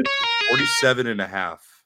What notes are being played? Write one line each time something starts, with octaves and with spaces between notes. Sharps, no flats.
C#5
A#4
G#4
A#4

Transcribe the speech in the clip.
47 and a half.